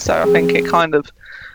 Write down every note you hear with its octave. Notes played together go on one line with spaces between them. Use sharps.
F3 C4 G#4